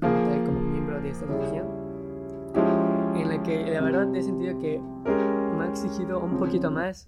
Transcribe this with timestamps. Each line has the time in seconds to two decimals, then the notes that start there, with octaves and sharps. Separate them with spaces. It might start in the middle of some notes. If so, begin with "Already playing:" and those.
0.02 F3 A#3 F4 G#4
1.29 C#3 G3 C#4 E4 G#4
2.54 F3 G#3 C#4 E4 G4
3.79 C3 G3 C4 G4
5.05 G#3 C#4 G4 A#4
6.31 C#3 F3 C4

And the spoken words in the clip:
como tal, como miembro de esta asociación. En la que la verdad he sentido que me ha exigido un poquito más,